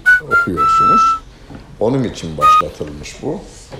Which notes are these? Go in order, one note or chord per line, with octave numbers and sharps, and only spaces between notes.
F#6
F6
E6
D#6